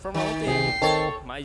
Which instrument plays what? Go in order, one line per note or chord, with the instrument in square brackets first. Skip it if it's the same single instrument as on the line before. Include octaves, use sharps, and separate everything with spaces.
[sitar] D#3
[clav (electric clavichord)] C3 G#4 [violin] G5 C7
[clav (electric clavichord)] D#3 C4 [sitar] A4 C#5